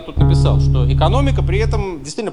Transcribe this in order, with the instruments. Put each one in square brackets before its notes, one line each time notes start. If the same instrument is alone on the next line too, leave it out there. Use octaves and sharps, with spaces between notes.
[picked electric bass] D1 C#3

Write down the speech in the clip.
тут написал, что экономика при этом действительно